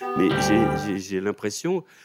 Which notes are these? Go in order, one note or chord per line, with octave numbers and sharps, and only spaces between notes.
B3 G4
D2 G3 G5